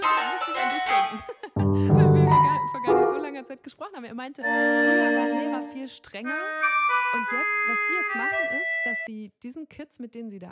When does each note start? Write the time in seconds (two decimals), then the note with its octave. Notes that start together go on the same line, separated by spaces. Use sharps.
0.02 D#4 A5 C6 E6
0.17 A#4 F#5 G#5 A5
0.40 D5 E6
0.54 C4 F#4 E5
0.70 F#4
0.86 A3 G4 G#4 D#6
1.56 G2
1.89 G2 D3 D#3 F#3
2.27 A#5 B5
2.87 F4 F#4 G#4 A#4 B4 D6
4.43 A#3 D4 A6
6.26 D#4
6.63 D6
6.89 B4
7.29 G#4
8.09 G4
8.32 E5